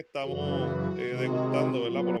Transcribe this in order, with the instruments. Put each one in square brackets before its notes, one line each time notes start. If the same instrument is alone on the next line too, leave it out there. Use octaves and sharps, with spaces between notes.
[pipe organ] F#2 C#3 E3 [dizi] F#4 G#4
[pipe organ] C3 D#3 G#3
[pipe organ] A#2 F#3 B3 [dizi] F4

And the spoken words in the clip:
estamos eh, degustando, ¿verdad? Por lo